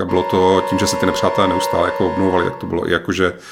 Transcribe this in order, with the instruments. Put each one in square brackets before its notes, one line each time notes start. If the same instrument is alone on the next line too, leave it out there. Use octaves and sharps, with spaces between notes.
[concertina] A#4 B4 C#5 A5 A#5 C6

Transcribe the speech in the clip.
A bylo to tím, že se ty nepřátelé neustále jako obnovovali, tak to bylo i jako, že